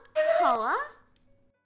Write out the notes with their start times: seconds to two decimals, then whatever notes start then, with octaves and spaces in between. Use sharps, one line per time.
0.16 D#5
0.27 E5
0.37 F5